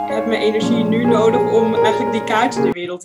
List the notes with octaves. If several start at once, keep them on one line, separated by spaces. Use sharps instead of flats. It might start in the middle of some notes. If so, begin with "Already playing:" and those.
Already playing: G#2 F5 G#5
C#5
A#2 F3 G#3 C#4
G#4
A#4
G#4
A#4
A#4
G#4
A#4
C#3 A#3 G#4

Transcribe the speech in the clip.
heb mijn energie nu nodig om eigenlijk die kaarten de wereld